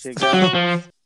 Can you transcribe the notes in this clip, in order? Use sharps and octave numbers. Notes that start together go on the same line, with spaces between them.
G4
F#3
F#4
F3